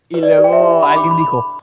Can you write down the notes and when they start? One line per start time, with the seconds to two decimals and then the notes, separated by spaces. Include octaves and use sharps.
0.14 B4
0.23 D5
0.38 G4
0.44 G5
0.53 E5
0.60 E4
0.82 D4 B5
0.96 D6
1.06 D4
1.11 B5
1.28 A4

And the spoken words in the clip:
Y luego alguien dijo,